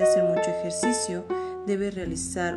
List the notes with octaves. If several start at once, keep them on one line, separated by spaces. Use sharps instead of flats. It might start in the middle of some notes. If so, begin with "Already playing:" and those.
Already playing: F#4 D#5
A4
A4
F#4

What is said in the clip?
hacer mucho ejercicio, debe realizar